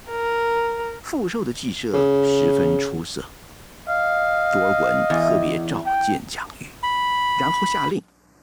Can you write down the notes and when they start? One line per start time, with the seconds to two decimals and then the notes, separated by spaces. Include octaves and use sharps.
0.10 A#4
1.93 C#3
3.88 D#5 F5
5.10 E2
5.86 G5
6.83 B5